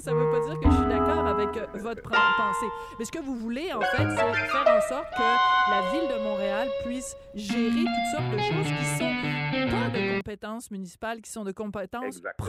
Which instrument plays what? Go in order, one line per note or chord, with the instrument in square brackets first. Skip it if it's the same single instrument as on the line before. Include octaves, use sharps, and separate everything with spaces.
[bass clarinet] D#3
[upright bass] E2 [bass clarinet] B3 [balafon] C4 D4 [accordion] G#4 E5 B5
[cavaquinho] A#4 A5 C6
[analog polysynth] C5 C#5 F#5 F#6 G#6
G#2 F6 D7
A#4 C#5 E5 A5
F6 G6 A6 C7 D7 D#7
D6 D#6 F6
D#5 E5
[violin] F#5 C6
C#5
[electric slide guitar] A#3
F5
B2
G#4
D#3
D3
B3
D3
C4
A#2
G3